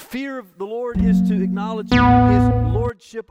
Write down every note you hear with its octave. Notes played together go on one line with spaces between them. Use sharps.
F#3 A#3
A1 D#2 B3